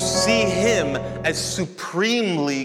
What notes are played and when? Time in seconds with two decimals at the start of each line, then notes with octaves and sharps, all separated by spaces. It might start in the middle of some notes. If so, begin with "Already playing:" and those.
Already playing: E1 F#3 E5
0.14 F#3 C#5
0.28 E5
0.41 E1 C#5
0.55 E5
0.68 F#3 E5